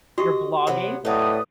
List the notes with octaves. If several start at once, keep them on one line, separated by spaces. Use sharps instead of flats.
F#4 G4 D#5
C3 F#3 B3
A2 F#3 D#4 B4 D5 D#6